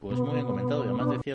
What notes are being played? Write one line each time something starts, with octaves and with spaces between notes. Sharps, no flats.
B2 B3
B2
B2 B3 D4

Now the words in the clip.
Pues muy bien comentado. Y además decía